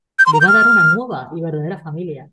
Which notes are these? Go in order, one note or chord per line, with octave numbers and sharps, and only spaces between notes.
G6
C6
A#5
G6
F6